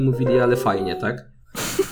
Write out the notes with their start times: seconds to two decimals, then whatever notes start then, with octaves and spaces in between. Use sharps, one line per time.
0.13 A#4
0.26 C5
0.34 B4
0.54 G4
0.74 F#4